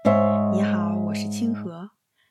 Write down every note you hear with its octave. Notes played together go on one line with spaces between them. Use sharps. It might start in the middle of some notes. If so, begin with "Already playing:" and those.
G#2 G#3 C5 C#5 E5